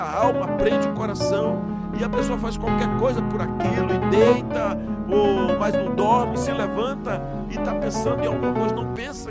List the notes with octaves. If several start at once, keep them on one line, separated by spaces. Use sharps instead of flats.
D5
B2 C#4 C#5
C#4 C#5
G#3 D4 D5
C#4 C#5
G#3 C#4 C#5
B2
B2 D4 D5
G#3
G#3
G#3
B4
G#3 C#4 C#5
G#3
B2 G#3 G#4
B2
G#3
B2
F4
B2 F#3 F#4
F#3 F#4
B2 F#3 F#4
G#3 G#4
A2 A3 A4
C#5
B3 B4
A2
D4 D5
A2
G#3
A2 C#4 C#5
C#4 C#5
G#3 B3 B4
C#4 C#5
A2 D4 D5
C#4 C#5
A2 B3 B4
B3 B4
C#3 A3 A4
A3 A4
C#3 B3 B4
D5
C#4 C#5
G#3
G#3
C#3
G#3
G#3 D4 D5
C#5
D4 D5
C#3 C#4 C#5
A3 A4
B2 C#4 C#5
D4 D5
B2 C#4 C#5
B3 B4
B2 A3 A4
B2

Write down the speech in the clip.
a alma, prende o coração e a pessoa faz qualquer coisa por aquilo e deita, ou mas não dorme, se levanta e está pensando em alguma coisa, não pensa